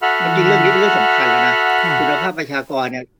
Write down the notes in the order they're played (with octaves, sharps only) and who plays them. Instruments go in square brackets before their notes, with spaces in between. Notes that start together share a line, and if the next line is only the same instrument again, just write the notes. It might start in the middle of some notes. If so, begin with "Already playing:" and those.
[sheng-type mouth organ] F#4 A4 E5 F#5 B5 F6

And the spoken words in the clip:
ความจริงเรื่องนี้เป็นเรื่องสำคัญแล้วนะค่ะคุณภาพประชากรเนี่ย